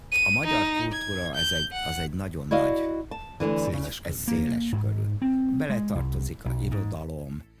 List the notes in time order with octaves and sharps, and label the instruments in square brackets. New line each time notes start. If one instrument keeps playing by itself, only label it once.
[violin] D#7
D#4
G#6
G6
F#5
[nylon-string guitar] E4 F#4 D5 D#5 F5
A5
D2 B2 D3 E3
C#3
[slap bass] A#3
G#2
C4
G#3
C2
B1
G#2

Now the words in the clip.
a magyar kultúra ez egy, az egy nagyon nagy, széles, egy, körül, széles körül. Beletartozik a irodalom,